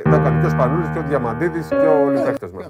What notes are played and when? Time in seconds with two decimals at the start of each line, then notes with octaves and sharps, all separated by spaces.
0.06 D#2
1.72 C#4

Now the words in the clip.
τα κάνει και ο Σπανούλης και ο Διαμαντίδης και όλοι οι ε, παίχτες μας.